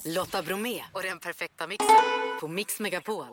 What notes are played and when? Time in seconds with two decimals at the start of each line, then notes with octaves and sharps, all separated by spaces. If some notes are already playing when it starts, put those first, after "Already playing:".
1.80 G#4
1.89 A4
1.98 B4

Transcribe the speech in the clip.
Lotta Bromé och den perfekta mixen på Mix Megapol.